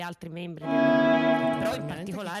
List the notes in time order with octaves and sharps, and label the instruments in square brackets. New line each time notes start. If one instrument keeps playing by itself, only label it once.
[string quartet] D#3 B3 C#4 E4 G#5